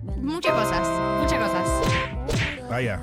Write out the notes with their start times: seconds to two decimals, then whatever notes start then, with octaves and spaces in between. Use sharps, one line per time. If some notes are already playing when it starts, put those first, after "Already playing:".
0.44 C3 E4 C5 D#5 D#7